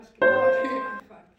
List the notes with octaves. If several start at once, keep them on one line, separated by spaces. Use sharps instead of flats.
C5